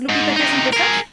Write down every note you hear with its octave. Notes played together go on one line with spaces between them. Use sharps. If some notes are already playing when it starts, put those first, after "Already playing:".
G#2
C3 D#4
G#4 A#4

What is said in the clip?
Lupita, ¿quieres empezar?